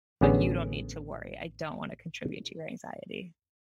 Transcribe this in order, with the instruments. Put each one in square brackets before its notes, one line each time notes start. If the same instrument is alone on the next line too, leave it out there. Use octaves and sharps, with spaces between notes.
[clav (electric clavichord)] A1 D3 B3 C#4 G#4